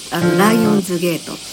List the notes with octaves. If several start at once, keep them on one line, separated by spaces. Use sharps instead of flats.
D3 F3
D3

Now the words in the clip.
あのライオンズゲート。